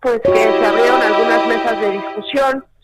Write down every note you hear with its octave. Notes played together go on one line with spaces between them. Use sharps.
E4 F#4 G4 C#5 D#5